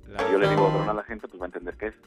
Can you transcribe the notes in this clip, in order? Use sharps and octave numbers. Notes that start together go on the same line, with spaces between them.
A3 C#4 A4 A#4 C#5 D6
D#3 G3 C4 B5 C6
F3 A5